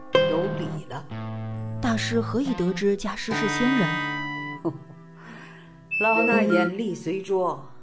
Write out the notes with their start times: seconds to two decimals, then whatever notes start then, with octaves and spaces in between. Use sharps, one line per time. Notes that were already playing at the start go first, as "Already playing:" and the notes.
0.15 D#3 E3 G3 C5
1.11 A2
2.46 F3 F5 A5
3.31 D3 D#4 F#5 G5 B5
5.91 E7
6.15 E4 A#4 C5
6.32 G#3 C5
6.50 E4 F6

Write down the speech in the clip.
有礼了。大师何以得知家师是仙人？老衲眼力虽拙，